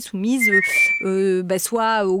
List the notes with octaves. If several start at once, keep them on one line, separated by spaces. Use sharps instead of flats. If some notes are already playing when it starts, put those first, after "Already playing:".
C7
A#6
C#7
D7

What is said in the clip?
soumise bah, soit